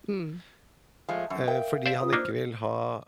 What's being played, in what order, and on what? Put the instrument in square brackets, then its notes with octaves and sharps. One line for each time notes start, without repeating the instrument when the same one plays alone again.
[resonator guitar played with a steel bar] F3 G#3 A3
F#2
[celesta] A#4 E5 F5 [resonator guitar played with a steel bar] G5
[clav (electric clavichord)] C5 D5 E5 [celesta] F5
[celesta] F4 B4 D#6
[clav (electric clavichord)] A#3 D4 D#4 [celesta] C5 F6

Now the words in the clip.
Mm. Eh, fordi han ikke vil ha